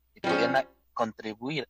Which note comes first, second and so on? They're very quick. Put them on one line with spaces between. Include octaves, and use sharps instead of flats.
G3 F3 C#4